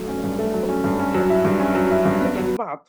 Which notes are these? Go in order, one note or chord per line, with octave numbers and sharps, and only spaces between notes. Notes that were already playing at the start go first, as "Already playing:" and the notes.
Already playing: F#3 A3
C#4
G2
A3
F#3
C#4
G2
C#4
F#3
E4
G2
C#4
F#3
E4
G2
B3
F#3